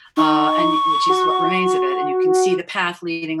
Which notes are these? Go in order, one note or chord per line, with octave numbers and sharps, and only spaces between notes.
D#4 C#6
F#4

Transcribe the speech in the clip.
uh, and which is what remains of it, and you can see the path leading